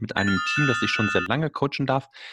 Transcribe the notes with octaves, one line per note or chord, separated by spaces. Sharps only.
A6
F6
D#6
E7
F#6